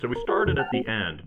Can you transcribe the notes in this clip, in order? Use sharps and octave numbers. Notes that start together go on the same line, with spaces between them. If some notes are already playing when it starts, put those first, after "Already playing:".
A#4
F4 G4 G#4 B4 F#5
F2 C3 E3 A4
F#5 G5 A5 F6
C4 F#4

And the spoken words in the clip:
So we started at the end.